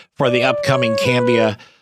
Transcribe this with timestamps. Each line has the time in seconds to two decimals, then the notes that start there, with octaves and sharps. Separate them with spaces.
0.23 D5
0.64 C#5
1.05 B4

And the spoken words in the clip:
for the upcoming Cambia